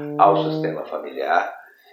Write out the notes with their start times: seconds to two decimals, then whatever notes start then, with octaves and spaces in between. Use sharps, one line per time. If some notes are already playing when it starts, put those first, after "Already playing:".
Already playing: D3
0.24 D#3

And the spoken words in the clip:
ao sistema familiar,